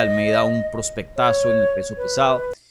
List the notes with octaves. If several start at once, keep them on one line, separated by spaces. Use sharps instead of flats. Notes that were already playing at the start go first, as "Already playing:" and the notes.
Already playing: D#5
C#5
B4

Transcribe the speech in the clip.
Almeida un prospectazo en el peso pesado.